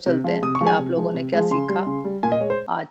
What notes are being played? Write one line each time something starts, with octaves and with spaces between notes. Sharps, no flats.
C3
F3 G#3
C3 D#6
C#6
F3 G#3
G#5
C3
F3 G#3
C3
F3 G#3
C#3 C6
G3
C#3
G3
A#2 G#5
D#5
G#3 C#5
C5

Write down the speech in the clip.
चलते हैं कि आप लोगों ने क्या सीखा आज